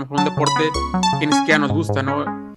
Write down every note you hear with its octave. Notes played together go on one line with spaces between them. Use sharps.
F#3 A5
C#3
B5
B3
C#2 C#6
F#3
A5
C#3
C#4 G#5
G#3
G#2
G#2
C#4
G#3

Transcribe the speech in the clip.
mejor un deporte que ni siquiera nos gusta, ¿no?